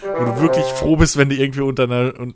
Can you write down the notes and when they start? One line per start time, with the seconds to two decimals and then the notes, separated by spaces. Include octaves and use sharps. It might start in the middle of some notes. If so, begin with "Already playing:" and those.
0.03 G3
0.14 E3
0.25 G3
0.36 F#2
0.47 C3